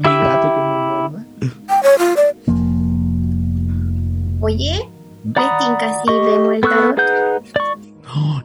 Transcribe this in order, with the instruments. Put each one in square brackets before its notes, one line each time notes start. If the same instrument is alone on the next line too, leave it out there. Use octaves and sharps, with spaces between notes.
[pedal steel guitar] E4 G4 E5 E6
[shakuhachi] G5
C#5
F4
D5
[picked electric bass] F1 F3 A#3
[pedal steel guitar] D5 F#5 A#5 B5 D#6
G4 D#5 C#6
B3 A4 C#6 E6 F#6
D#4 G#4 B4 F#5 G6
D5 C#6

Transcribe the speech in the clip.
mi gato que me muerda. Oye, les tinca si vemos el tarot. Oh,